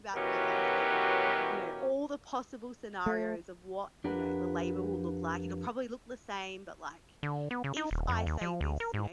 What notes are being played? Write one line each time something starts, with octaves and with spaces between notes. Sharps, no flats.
B2 E3 F#3 C#4 G4 A#4
A3
F2 D4 G4 A#4 B4 F#5
D3
B3
C#3
D#4
D#1
F2
D#2
F3
D2
A#4
G#2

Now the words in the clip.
about birth and you know all the possible scenarios of what you know the labor will look like. It'll probably look the same, but like if I say this, you know,